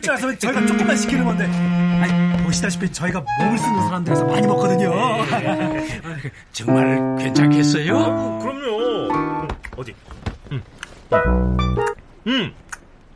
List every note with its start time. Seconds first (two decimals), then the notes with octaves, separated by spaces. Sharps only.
0.52 G#3 A#3
1.10 F3
3.26 G#5
3.40 D2 A3 A5
3.60 D#3 F#5 A#5
3.77 G#2
4.07 B2 D3 B3 E4
5.43 D#4
6.68 C3
7.35 D3
7.89 A2
8.78 D4 E4 F#4
9.10 D#3 B3 A5 C#6
11.12 B4 D#5 E5
11.25 B1
11.59 D6
11.77 G#4 A#4 A#5